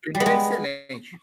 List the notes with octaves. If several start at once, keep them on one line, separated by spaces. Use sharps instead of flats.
G3
B3
G#3